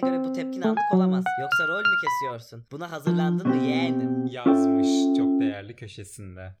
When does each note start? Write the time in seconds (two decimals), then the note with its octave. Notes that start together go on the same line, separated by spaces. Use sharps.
0.03 C4
0.64 A3
0.77 G#5
0.93 F#3
1.26 F#5
1.52 F6
1.85 F6
2.07 B5
3.07 F3
3.45 B2 C4 G4
4.46 C#4 F4 A4 E5 G5